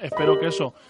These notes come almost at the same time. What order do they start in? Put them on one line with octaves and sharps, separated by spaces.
D#5 B5 A#4 G4